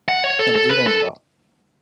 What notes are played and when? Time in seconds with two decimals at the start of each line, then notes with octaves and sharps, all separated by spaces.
0.09 F#5
0.24 C#5
0.39 A4
0.56 A4
0.70 B4
0.87 A4